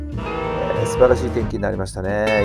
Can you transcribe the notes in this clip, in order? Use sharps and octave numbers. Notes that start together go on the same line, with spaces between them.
D#2 A2 D#3 E3 G4 A#4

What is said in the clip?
えー、素晴らしい天気になりましたね。